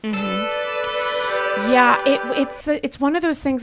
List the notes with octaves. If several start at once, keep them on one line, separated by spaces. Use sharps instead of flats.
A4 B4 D5
G4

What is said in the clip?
Mm-hmm. Yeah, it it's it's one of those things.